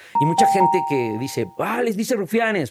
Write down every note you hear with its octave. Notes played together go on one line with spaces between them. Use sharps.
A#5
G5
A#5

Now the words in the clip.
y mucha gente que dice, ah, les dice rufianes.